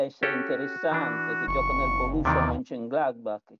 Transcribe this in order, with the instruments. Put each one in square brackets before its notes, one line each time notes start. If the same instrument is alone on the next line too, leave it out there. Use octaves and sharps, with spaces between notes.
[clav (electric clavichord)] C#4 G4 A4 [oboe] F#4
[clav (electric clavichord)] E3 D4
[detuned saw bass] F#1 [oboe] C#6
[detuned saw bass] D#2 [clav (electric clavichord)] C3 D#3 E3 [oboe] D5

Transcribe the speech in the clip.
essere interessante, che gioca nel Borussia Mönchengladbach,